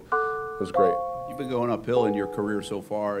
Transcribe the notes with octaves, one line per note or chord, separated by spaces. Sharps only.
A4 F#5 C6 D6 F#6
C5 F5 C#6
G#4 B4 F#5 G#5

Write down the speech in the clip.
It was great. You've been going uphill in your career so far.